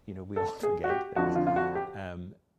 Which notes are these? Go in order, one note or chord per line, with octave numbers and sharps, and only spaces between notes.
A4
G#4
F#4
G4
F2 D3 F3 F#4
F4
F4
F#4
G4